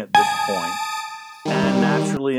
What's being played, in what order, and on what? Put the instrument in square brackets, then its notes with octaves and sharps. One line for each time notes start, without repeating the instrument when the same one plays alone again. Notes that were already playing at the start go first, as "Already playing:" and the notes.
[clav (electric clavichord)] G#5 [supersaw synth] A5 D#6 D7
[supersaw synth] D#3 G3